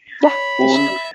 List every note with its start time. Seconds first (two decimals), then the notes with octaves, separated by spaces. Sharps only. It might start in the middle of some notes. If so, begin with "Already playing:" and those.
0.22 C#5 B5
0.72 E5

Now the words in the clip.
Ja. Und stimmt.